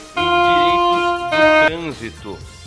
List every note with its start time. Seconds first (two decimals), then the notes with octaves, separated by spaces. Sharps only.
0.17 F4
1.32 D#4